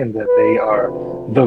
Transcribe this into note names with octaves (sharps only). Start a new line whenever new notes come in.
B4
D2 C3 F3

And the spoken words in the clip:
and that they are the